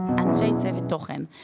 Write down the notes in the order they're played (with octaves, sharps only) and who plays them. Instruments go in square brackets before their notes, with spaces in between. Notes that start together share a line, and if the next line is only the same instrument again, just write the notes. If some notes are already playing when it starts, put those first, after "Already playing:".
Already playing: [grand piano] F#3
B2
[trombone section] E2 [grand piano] C#4
[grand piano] B2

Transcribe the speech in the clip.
אנשי צוות תוכן,